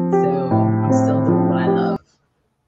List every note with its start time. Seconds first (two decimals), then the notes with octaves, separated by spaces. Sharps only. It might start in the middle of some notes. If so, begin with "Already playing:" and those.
Already playing: F3 C4
0.13 G4
0.51 A2
0.90 C4
1.28 F3
1.67 G4